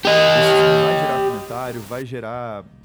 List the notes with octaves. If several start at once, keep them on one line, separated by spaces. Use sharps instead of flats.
G4 D#5